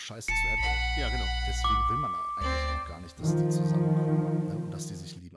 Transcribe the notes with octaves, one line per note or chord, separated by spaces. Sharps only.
D#1 A5 C#7
A#1 F#5 B5
D6
D2 C4 D5
D#3 F3